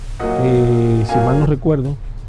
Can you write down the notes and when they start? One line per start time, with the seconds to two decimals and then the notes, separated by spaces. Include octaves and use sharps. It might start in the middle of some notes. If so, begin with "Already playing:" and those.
0.19 A#2 F#3 A#3 D#5 F#5
1.09 A#2 F#3 A#3 F5 G#5